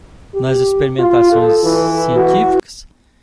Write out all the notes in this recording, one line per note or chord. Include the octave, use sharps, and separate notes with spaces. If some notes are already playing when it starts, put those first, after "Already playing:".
G4
F4
A4
E3
F#4